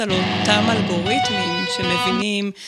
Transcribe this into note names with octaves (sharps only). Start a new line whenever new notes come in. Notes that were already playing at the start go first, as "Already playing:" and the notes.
G#2 F#3
F#5
B4
B3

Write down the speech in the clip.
על אותם אלגוריתמים שמבינים